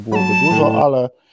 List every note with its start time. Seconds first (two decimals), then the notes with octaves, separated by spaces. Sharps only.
0.12 F#3 B5
0.15 A5
0.51 A2